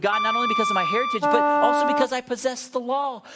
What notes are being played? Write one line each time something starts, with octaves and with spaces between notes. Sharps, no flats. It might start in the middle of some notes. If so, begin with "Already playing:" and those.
D6
D4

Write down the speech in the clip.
God, not only because of my heritage, but also because I possess the law.